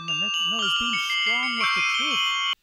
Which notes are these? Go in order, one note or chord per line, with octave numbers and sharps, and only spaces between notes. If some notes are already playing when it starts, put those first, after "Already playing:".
Already playing: D6 G6
F7
F#7
D6 F6 G7
F#7
C#7
C7
C7
C#7
C#7
C#6 E6 G6 D7
D#7
G7
F#7